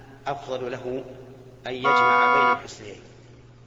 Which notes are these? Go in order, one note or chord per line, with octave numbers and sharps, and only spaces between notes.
B3 F5 C#6